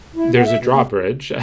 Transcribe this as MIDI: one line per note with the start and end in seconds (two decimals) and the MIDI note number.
0.16 0.31 64
0.33 0.44 59
0.46 0.58 76
0.58 0.69 47
0.71 0.81 58